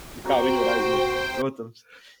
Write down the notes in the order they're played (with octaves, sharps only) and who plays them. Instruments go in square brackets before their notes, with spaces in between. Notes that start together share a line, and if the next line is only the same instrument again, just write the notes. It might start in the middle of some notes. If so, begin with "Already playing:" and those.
[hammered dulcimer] C3 A#5 [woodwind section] F#4 [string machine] C5 G5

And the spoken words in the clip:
Kā viņi var aizmirst? Protams.